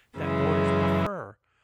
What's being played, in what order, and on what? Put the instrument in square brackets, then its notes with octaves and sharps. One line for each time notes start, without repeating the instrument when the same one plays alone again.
[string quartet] F#2 C#3 E3 G#3